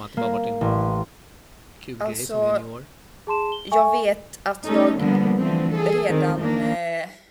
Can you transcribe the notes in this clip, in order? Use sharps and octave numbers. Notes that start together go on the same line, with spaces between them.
A#3
A1
G#4 A5 C6 E7
G7
A4 E5 G#5 C#6
A3 C#4 D#4 A4
D3 F3 G3 A#3 B3
D3 E3 F3 A3 C4
G#4 A4
D#3 C4
D#3 A#3 D4